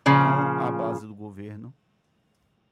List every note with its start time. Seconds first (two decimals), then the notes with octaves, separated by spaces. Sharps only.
0.06 A#2 C#3 F3